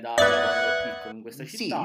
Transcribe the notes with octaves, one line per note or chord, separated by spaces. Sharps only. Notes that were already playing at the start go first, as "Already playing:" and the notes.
B4 D5 E5 F#5 D#6 F#6 G#6